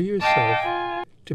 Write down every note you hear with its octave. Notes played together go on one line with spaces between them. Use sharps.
D#5 F5 G5 A5 D6
F4 G#5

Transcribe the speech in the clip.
yourself to